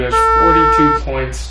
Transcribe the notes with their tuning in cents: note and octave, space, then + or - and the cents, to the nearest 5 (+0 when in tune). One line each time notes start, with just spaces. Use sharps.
A4 +30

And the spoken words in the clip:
as 42 points